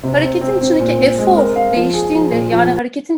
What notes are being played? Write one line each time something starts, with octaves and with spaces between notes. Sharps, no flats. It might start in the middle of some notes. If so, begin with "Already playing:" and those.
C3
C4
C4
C4
A#2
C4
G#3
A#4
F5
F3
G#4
F3
A#2
F3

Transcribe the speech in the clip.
hareketin içindeki efor değiştiğinde, yani hareketin